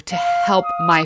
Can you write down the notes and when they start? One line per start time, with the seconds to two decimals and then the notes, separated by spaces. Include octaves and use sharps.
0.12 F5
0.64 D#6